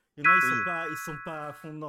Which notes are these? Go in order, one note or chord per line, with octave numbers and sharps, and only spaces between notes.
C#6 E6 F#6 G#6 B6 D#7